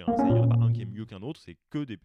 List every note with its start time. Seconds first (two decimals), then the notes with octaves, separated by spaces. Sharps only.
0.08 A#3
0.19 C#4
0.30 A#2